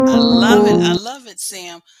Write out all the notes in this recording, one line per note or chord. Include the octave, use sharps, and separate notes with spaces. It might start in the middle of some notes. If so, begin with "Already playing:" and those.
Already playing: C4
A#3
A#3
G#3
F3